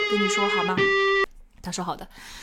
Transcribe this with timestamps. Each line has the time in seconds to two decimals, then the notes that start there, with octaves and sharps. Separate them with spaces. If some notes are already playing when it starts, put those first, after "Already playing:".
Already playing: G#4
0.78 G4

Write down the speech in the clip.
跟你说好吗？他说好的。